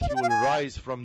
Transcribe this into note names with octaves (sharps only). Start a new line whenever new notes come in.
F5
D5
G5
F5
G#5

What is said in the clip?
he will rise from